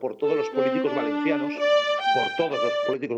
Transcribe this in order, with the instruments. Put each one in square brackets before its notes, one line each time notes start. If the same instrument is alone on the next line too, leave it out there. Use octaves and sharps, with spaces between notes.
[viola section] A4
C4
D4
D5
G5
D5